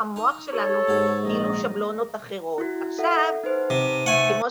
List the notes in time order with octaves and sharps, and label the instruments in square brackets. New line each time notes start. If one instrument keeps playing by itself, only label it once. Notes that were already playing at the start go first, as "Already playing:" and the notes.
[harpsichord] D#4
[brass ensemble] G4 A4 C#5
[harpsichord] G#2 F#4
[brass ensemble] A#1 D#3 D#5
[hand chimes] E4 F#4
A4 E5 F#5
D#4 B4 C5
[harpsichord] C3
[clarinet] A3 [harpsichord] F#5 G#5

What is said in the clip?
המוח שלנו כאילו שבלונות אחרות. עכשיו, כמו